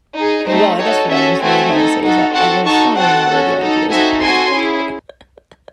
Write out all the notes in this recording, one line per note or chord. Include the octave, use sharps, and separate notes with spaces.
D#4 G#4
A3 C4 D#4 C5
D#4 F#4 A4 C#5
C#4 F#4 A4 C#5 E5
A3 C4 F#4 A4 E5 G#5
D#4 A4
D#4 F#4 A4
C4 F#4 A4 F#5 A5
D#4 F#4 A4 A5 C#6
C4 F#4 A4 F#5 A5
C#4 F#4 A4
D#4 A4
C4 D#4 F#4 A4 E5 G#5
C4 F#4 A4 G#5 C6
C#4 E4 G#4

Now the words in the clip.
well, I guess what I was really trying to say is that I just don't really know where the ideas are.